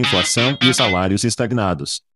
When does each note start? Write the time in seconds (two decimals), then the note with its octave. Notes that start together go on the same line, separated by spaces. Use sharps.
0.04 C#3
0.14 D#3
0.38 C#3
0.62 F3
0.79 F#3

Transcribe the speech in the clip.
inflação e os salários estagnados.